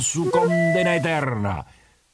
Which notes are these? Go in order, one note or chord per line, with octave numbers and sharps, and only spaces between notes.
F#4
B4
A#4
E5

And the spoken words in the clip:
su condena eterna.